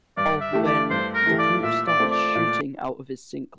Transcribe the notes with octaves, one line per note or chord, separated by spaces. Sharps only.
G2 D5
E5
E3 A3 E4 G4
D5
G2 C5
A#4
E3 A3 E4 G4
D5
A#2 E5
D5
A3 C4
D5
A#2